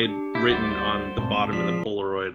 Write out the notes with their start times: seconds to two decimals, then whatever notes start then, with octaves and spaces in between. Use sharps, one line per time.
0.05 D4 G4
0.35 A#3 E4 D6 G6
0.50 D2 G3 C5 D5 F#5
1.18 A#2 G#3 C4 A5
1.53 F3 G#4 D5 B6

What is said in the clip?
had written on the bottom of the Polaroid,